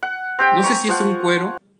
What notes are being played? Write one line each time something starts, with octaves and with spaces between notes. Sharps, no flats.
F#5
C4 G4 G5
G#5 A#5 C#6
F3 F#5